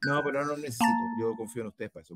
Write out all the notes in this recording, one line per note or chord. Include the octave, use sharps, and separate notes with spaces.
F#6 G6
A#3 A5 A#5 A6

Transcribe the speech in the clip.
No, pero no lo necesito. Yo confío en ustedes para eso.